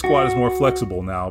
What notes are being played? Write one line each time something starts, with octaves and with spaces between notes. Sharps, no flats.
F#4